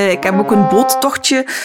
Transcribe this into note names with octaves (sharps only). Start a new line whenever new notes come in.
C#3
D#4
C#4
C#3
C4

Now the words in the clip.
Ik heb ook een boottochtje